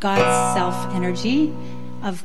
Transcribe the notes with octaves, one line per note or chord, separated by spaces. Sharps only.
B2 F#3